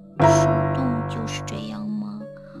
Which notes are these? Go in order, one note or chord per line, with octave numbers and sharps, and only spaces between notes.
G1 E4 A#5